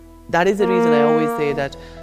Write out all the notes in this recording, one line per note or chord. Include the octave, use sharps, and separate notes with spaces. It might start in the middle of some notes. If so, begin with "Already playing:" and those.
A#3